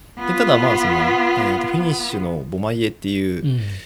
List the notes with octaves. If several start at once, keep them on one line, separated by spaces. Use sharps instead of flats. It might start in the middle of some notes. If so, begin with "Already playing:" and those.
B3 F4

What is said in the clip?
でただまあその、えー、とフィニッシュのボマイエっていう、うん。